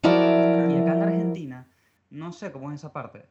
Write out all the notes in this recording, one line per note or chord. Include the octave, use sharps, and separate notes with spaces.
F3 F#3 E4 A#4 D5 E5